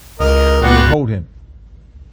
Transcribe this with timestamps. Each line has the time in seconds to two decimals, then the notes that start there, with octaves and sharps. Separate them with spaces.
0.20 C#2 A#4 D#5
0.62 C#2 B3 F4 F#4 D5 G5 C#6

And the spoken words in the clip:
and you hold him.